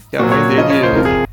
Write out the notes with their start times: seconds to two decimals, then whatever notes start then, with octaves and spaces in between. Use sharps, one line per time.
0.19 A#2 F#3 F#4
0.32 C#5
0.58 C#3 F3 D#5
0.70 C#5
0.83 C5
0.95 C3 F3 A#4
1.05 G#4